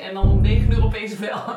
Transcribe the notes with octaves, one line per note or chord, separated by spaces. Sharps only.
D1 C2 G#2